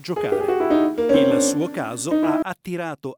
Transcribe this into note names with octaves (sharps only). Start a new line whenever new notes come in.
G#4
G4
G#4
F#4
E4
D#4
A#3
C#4
C4
D4
D#4
E4